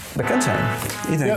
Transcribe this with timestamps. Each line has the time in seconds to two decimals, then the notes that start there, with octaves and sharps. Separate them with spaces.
0.21 F#3 G#3 A3 B3 A4
0.92 G#3